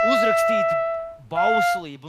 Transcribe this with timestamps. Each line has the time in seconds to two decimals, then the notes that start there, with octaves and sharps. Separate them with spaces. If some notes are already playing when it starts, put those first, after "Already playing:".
Already playing: E5
1.37 F5